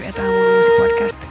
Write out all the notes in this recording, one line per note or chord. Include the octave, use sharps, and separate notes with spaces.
A#4